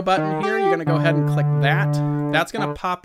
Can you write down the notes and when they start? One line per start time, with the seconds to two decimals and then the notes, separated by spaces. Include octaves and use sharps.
0.17 D#3
0.43 G4
0.86 D3
2.58 D3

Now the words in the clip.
button here, you're going to go ahead and click that. That's going to pop